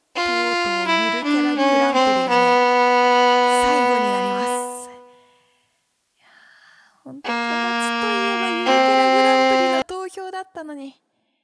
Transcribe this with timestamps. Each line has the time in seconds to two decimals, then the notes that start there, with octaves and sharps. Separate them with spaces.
0.16 F4
0.87 E4
1.23 D4
1.57 C#4
1.94 C4
2.29 B3
7.25 A#3
8.66 C4